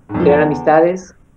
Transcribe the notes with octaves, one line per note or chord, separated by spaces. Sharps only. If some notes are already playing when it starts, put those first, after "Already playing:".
G#2
F2
F3
E2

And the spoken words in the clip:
crear amistades